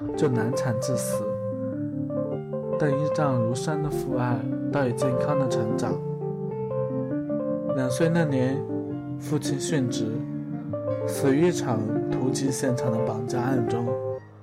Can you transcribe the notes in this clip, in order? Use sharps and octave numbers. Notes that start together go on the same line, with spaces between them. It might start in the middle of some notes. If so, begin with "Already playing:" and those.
Already playing: A2 D4
A4
A3 G4
F3 A4
C3 C5
C3
D5
G3
A2 C5
A2
A3 C4
D3 D4
D3 C4
D5
A3 C5
A4
D3 G4
A3 C5
A4
F3 C5
A2 C5
A3 C5
F3 C5
D3 G4
D3 G4
A3 F4
C3 D4
C3 C4
G3 D4
C3 G4
A3 A4
D5
F3 C5
D3 C5
F4
A3 G4
F3 C4
D3 A4
D3
G4
G3
C3 A4
C3 C5
A3 C4
D3 D4
A3 D5
C5
F3
C3 D5
C3 C5
A3
A2 A4
A3 G4
F3 D4
C3
C3
G3
D4
D3 F4
D3 C4
A3 D4
D3
A3
F3
A2 D5
A2 C5
A4
G3
G4
C3 F4
C3 D4
G3 C4
D3 D4
F4
D4
D3
G4
A3
C3 A4
C3 D5
A4
A3 C5
A4
D3 G4
A3 F4
F3 D4
F4
A2 G4
A2 C5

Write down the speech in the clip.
就难产致死，但依仗如山的父爱，倒也健康的成长。两岁那年，父亲殉职，死于一场突击现场的绑架案中。